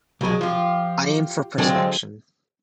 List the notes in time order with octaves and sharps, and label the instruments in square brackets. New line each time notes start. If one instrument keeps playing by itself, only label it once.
[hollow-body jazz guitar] C2 F#3 [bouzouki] B2 G#3
[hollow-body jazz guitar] F3 [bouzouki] F4 G4
[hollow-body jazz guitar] D3 F#3 A4 [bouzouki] F3 G#3 C4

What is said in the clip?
I aim for perfection.